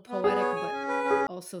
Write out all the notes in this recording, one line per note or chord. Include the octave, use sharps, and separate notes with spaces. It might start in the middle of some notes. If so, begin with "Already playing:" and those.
B3
B3 G#4
C#5
G#5
C#4
B4
C#4
G#4